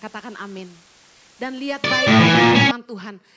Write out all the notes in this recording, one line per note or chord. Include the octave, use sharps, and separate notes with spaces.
D5
A2
E3
A#2
C#4